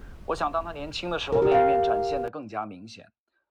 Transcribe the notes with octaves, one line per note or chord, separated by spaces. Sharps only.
A#4
G4
F5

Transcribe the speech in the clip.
我想当他年轻的时候，那一面展现的更加明显。